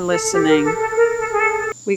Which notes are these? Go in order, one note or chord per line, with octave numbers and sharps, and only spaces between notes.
A4
G4
A#4
A4
A4
A#4
A4
G#4
A4